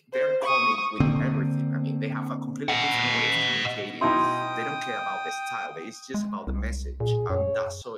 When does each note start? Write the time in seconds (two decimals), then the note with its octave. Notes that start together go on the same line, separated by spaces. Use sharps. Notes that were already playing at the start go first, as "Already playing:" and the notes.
0.13 C5
0.43 C#6 D#6
1.00 D3 A#3 C4
2.69 D#5 F#5
4.01 B2 D#4 E4 G5 C6 D#6
6.14 G#3
6.47 C2
7.00 A#2 G#4
7.30 F#2 C#5